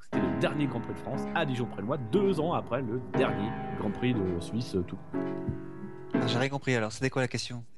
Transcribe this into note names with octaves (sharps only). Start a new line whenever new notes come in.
E2 C#3 G#3 C4 E4
C#2 C#3 G#3
F#1 E2 C3 F#3
C#2 C3 D#3 G#3
F#1 F#2 E3
C#3 F#3 C#4 E4
C3 E3 A3 C4 E4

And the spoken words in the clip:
C'était le dernier Grand Prix de France à Dijon-Près-Noix, deux ans après le dernier Grand Prix de Suisse euh, tout court. Ah, j'ai rien compris alors, c'était quoi la question?